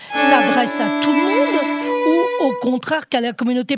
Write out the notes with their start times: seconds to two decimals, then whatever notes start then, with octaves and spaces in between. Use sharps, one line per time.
0.12 C#4 D4 A4 G#5
0.66 D4 E4
1.83 B4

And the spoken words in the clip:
s'adresse à tout le monde ou au contraire qu'à la communauté.